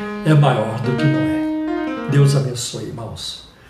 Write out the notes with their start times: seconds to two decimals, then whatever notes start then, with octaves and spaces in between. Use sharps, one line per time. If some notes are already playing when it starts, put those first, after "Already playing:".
Already playing: G#3
0.84 A#3
0.98 D#4
1.14 D#4
1.68 F4
1.77 D#4
1.87 C4
1.97 A#3
2.09 G#3
2.20 G#3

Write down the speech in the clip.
é maior do que Noé. Deus abençoe, irmãos,